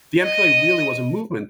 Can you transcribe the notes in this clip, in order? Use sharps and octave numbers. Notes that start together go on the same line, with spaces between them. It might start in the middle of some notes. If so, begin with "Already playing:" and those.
D#5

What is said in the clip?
the MPLA really was a movement